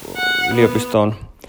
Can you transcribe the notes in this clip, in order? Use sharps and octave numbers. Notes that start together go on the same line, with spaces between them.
F#5
B3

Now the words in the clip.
yliopistoon